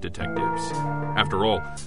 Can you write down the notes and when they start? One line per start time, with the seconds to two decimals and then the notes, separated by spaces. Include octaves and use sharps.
0.20 E3 F5
0.36 A#4
0.53 A5
0.69 D3 A#4
0.86 F5
1.02 A#4
1.20 A5
1.36 A#4
1.52 F5